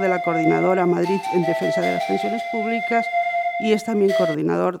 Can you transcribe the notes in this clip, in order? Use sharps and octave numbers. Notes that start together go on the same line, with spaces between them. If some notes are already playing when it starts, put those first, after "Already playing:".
Already playing: F5
A5
G5
E5
E5
F5
G5
F5
F5
E5